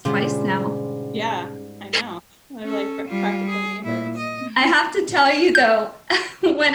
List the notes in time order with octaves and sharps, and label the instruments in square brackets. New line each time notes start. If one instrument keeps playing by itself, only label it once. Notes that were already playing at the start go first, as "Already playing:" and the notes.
[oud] G#2 G3 F4 [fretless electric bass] B2 D3 G#3 [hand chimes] C#4 G#4
[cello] C#4 A4
G3 F4
G#4
A#2 E4
D#5
[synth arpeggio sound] G6